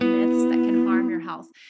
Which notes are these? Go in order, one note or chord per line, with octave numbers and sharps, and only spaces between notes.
B3 E4